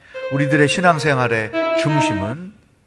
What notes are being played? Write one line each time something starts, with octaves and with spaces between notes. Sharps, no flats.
C5
C5
A#4
E4
D#4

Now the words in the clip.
우리들의 신앙생활의 중심은